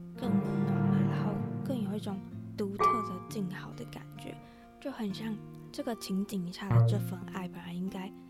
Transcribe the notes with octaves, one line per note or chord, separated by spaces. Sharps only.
A2 D3 G3 A#3
F#4 G#4 G#5
A#2